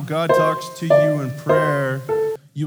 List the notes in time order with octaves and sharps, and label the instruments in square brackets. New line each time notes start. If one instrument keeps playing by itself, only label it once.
[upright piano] C5
D5
C5
A4